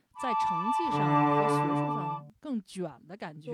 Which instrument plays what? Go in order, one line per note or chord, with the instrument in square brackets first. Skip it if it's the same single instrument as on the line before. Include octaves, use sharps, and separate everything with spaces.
[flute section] A5 B5 D6
[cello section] D3